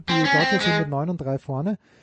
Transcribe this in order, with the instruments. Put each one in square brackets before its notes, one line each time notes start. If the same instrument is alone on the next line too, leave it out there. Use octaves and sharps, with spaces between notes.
[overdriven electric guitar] C4
C#4
C4
G#3